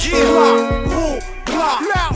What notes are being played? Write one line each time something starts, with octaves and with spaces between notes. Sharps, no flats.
A#3 C#4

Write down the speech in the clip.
Yeah. block, woo, blah, Loud.